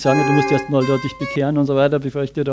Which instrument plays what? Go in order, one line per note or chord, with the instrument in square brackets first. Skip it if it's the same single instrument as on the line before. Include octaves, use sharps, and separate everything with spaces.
[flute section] C#4 G4 C5 [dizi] G#5
[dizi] C5
C#5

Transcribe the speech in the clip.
sagen, du musst erst mal da dich bekehren und so weiter, bevor ich dir da